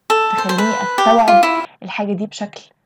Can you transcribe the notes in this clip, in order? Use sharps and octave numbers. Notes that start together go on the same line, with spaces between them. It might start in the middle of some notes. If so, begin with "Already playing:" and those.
A4
C5
C5
B4
G4
F4
E4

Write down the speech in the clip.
تخليني أستوعب الحاجة دي بشكل